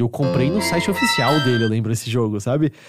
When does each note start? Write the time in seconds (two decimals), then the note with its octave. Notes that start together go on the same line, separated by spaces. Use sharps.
0.23 F2
0.56 E4 A#5 C7
0.93 A#5 E6 B6
1.27 D4 E5 G6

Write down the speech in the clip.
Eu comprei no site oficial dele, eu lembro desse jogo, sabe?